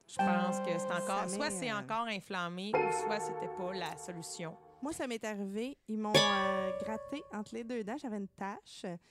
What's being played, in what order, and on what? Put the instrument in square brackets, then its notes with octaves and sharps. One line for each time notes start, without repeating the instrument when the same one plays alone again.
[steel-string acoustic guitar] G3 A5 [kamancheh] C5 [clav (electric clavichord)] G5
[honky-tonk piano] D#2 F#4 A4 A#4 C7 D#7
[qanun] C#5 D5 B5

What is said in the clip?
Je pense que c'est encore, soit c'est euh, encore inflammé, ou soit c'était pas la solution. Moi, ça m'est arrivé. Ils m'ont euh, gratté entre les deux dents. J'avais une tache.